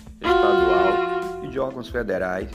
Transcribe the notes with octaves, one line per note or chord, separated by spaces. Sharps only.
F4 F#4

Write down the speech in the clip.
estadual e de órgãos federais.